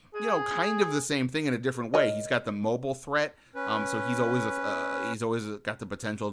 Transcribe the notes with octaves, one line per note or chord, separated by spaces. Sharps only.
G#4
A#4 C#5 D#5
C#4 B4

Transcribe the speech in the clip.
you know, kind of the same thing in a different way. He's got the mobile threat, um, so he's always uh, he's always got the potential